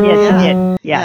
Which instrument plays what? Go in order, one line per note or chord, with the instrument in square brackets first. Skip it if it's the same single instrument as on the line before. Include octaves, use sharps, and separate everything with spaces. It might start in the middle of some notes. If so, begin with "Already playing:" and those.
Already playing: [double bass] G#3
F#3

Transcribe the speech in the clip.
Yes, yeah, he did. Yeah,